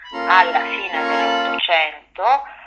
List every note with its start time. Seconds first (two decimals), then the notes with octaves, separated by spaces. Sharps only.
0.04 B5
0.13 A#3 C#4 F4 A4 A#5 C6
0.52 A5 B5
0.85 B5
0.92 A#3 C#4 F4 A4 G#5 A#5
1.04 C#6
1.12 C6
1.18 A5 B5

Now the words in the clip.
alla fine dell'Ottocento